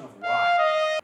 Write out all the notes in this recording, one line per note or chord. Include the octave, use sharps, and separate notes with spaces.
F5
D#5